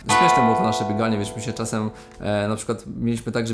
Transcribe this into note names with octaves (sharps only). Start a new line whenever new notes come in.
A3 B3 F4 B4 F5